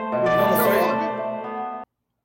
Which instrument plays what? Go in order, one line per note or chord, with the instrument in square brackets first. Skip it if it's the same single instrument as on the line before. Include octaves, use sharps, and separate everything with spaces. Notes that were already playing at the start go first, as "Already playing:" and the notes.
Already playing: [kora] A3 C5
B2
D5
A3
B4
A3 C5
A3
A3
B3